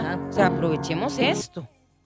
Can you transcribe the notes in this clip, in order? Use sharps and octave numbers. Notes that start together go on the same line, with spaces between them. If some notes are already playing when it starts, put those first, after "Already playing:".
Already playing: F#1 F#2 C#3 F#3
D2 C#3 F3 A#3
C#3 F3 G#3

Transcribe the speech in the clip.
Ajá. O sea, aprovechemos esto.